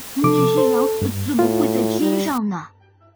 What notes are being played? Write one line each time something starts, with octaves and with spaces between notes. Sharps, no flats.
C3 F3 A4 D6
C5
G2
A2 F4
G3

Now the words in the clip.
那些羊怎么会在天上呢？